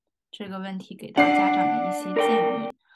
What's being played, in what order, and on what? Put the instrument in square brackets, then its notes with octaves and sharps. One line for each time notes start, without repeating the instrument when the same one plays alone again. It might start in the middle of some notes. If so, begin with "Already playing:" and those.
[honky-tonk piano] D4 C7 [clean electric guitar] D5 F#5
[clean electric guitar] A#4 D5 G5